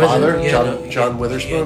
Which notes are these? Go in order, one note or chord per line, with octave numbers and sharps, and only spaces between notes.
C3
G3
E3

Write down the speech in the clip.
father, Yeah, John, the- John yeah, Witherspoon.